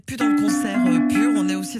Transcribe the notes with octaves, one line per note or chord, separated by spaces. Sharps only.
D4
C4
B3
D4
C4
D4
C4